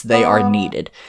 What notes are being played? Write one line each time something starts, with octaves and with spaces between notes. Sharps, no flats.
B3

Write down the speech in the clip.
they are needed.